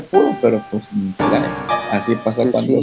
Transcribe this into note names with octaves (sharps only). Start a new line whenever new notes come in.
G4 G5
C2 D3 A#4 C#5 G#5 D6
D5 D#5 G#5 D6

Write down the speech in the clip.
pudo, pero pues ni flags. Así pasa cuando